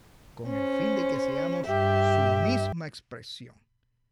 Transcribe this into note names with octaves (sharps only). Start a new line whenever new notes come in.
C#4 C5
G2 G4 E5